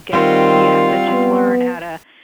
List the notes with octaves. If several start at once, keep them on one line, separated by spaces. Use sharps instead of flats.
D#3 G3 C4 F4 F#4
B3